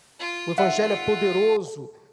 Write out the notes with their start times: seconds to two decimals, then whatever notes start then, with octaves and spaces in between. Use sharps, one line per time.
0.19 F4
0.57 F4 E5 F#5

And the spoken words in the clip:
O Evangelho é poderoso